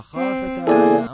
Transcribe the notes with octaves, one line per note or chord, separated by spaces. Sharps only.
C4
E2 A#3 G#4 A4 D5 G#5